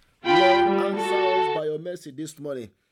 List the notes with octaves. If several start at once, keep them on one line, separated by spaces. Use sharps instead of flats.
F4 G5 B5
G3
F#4 A4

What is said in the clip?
Lord, answer us by your mercy this morning.